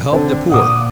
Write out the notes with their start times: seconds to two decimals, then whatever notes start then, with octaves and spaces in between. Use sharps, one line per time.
0.13 D3 C4
0.51 A#2 F#5 D6 D#6